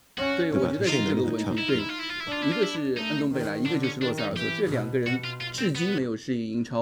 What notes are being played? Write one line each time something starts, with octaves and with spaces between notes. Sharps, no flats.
C#4 F#4
C#4
D#4 F4
E4
F4
E4
F4
E4
F4
E4
D4 F4
E4
F4
E4
A3 D#4
D#3
D3 D4
C#4
D#3 D4
D#4
E3 G4
B2
B2 F#4
F4
F4
C4
B3